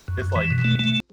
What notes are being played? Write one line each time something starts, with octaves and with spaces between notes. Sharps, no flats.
F#2
F#2
E3
B2
A3
A3